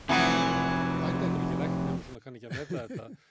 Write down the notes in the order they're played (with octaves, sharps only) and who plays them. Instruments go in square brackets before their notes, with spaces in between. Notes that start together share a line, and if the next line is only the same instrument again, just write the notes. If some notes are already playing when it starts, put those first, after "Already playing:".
[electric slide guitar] F2 C3 [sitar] E3 F#3 B3